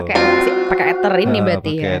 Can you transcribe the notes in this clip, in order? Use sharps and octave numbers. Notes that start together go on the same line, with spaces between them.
C4 F4 F#4